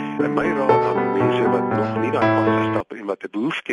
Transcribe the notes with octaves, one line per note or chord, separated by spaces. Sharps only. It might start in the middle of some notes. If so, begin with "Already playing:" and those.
Already playing: D3 A3
D3
A3
B2 A4
G3 B3
B2
G3 B3
A2
A3
A2 E4
A3